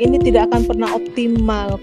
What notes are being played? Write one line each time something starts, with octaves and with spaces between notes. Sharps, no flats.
F4